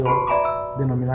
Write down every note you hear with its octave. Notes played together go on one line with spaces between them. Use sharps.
F#4 G4 B4 G#5 A5 B5
D5 E5 G#5 A#5 B5 D6
E5 E6